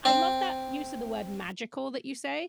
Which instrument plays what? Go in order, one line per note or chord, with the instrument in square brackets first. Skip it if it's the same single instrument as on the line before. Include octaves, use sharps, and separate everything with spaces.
[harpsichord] C4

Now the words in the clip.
I love that use of the word magical that you say.